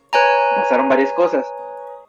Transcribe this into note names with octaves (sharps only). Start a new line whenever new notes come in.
B4 C#5 G#5 A#5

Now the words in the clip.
pasaron varias cosas.